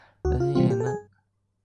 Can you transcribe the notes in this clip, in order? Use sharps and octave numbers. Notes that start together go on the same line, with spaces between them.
D2 F#4
F4
C3 E3 G3 C4 F4
G4
A4
G#4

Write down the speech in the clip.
rasanya enak.